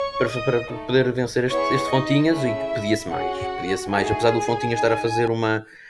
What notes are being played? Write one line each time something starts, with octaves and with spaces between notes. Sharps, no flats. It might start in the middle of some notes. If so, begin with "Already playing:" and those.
Already playing: C#5 C#6
D#5 D#6
A3 D#4 A4
B3 E4 G#4 C#5 C#6
D#4 D#5
A3 C#4 E4 G#4 E5
C#4 F#4 G#4 F#5
A3 D#4 F#4 G#4 G#5
D#4 G#4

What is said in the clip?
para, para, para, poder vencer este, este Fontinhas e pedia-se mais. Pedia-se mais, apesar do Fontinhas estar a fazer uma,